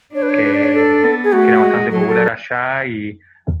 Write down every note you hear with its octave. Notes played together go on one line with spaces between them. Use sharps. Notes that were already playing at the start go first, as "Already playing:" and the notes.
D4 C#5
B4
C#5
B4
D5
C#5
A4
B3
G#4
A3 F#4
G#3
F#3 A4
G#4
A4